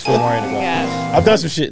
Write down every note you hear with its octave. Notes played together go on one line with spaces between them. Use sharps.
A#3 D#4 G4 G#5 A5
C3 F#5
A#2 E3 C4 F5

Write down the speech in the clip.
Swear right Oh my God. I've done some shit.